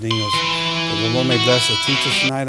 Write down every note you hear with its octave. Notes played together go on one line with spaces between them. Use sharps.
C6
E3
F#4
E4
B2
G3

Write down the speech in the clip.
niños. That the Lord may bless the teachers tonight.